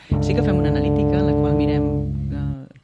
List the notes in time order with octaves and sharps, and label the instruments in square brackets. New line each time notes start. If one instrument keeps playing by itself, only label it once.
[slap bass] C#2 G2 [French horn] D3